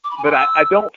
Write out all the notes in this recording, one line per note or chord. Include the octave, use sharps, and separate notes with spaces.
D6
B5
G#5
C6
E6